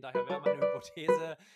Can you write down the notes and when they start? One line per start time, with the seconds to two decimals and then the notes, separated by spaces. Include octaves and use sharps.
0.15 B4
0.30 A4 C#5
0.46 B4 D5
0.61 B4 D5
1.08 B4